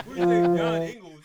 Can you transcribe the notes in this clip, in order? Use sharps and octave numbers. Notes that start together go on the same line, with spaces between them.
F3
E3